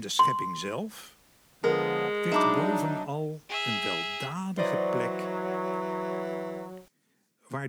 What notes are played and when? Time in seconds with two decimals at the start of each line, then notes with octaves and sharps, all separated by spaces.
0.19 C6
1.64 D3 F3 G#3 B3 A#4
2.32 F#3 D4 D#4 E5 B5 D6
3.49 G#4 E5
4.57 E3 F#3 C5 D5 D#5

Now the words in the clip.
de schepping zelf werd bovenal een weldadige plek waar